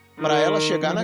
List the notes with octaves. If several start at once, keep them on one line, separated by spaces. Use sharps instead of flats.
D#3